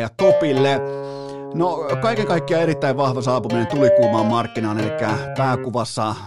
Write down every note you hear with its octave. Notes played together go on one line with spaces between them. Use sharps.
G3
F3
C#3
C3
C#3
F3
G#3
G3
G#3
C4
A#3
F3
C#3
D#3
C#3
C3